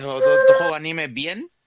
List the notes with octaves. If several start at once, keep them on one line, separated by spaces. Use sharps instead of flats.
C5
C5